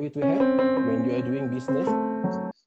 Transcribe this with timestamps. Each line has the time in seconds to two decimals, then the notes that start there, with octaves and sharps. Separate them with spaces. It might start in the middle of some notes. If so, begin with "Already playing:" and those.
0.22 C#4
0.40 C4
0.59 C4
0.77 C4
1.68 C4
1.87 A3
2.24 F#3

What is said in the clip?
you to have when you are doing business. Business.